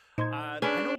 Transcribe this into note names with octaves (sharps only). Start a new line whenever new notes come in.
A#2 D#4 C5 C6 G#6
C#4 D4 G#4 B4 B5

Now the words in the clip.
Uh, I know